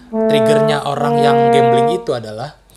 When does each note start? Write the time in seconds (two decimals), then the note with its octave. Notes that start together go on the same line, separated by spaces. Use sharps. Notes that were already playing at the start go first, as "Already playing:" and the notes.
0.14 A3
0.96 A#3